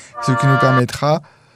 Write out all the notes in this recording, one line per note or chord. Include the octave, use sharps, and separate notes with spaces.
A#3 F4 D5